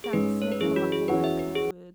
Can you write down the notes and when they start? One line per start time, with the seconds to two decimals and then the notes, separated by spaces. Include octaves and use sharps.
0.04 G#4
0.13 G#2 G#3 C#4 B4
0.42 C#5
0.52 B4
0.61 F#2 E3 C#4 G#4
0.76 F#4
0.92 G#4
1.08 E2 E3 C#4 F#4 B4
1.24 E5
1.39 B4
1.55 G#4